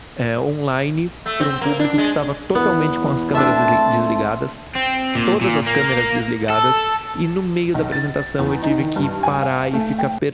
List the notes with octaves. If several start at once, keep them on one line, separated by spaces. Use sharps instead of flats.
A3
C4
A#3
D4
G#3
E2 B3
A3 C4 D4 D5 E5 A5
C4
A#2
A#2
A#3
A4
B1
A6
E2
D#4
D#3
G2
G#5
F5
A3
G5